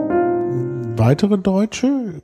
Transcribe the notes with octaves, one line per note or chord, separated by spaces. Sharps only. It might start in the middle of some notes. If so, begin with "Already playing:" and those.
Already playing: C4 D4 D#4
F4